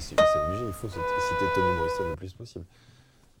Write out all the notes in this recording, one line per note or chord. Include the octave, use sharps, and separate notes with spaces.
D#5
B4